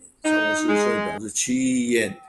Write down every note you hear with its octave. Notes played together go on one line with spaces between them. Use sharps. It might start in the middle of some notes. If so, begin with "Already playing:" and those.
D#4
G#3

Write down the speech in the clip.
超过四，所以表示区医院